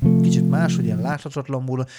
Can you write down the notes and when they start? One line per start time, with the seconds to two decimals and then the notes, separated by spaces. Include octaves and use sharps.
0.02 C3 F3 A3